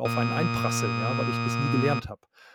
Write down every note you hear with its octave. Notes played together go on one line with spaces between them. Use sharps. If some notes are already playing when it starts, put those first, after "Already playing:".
A#2 D#6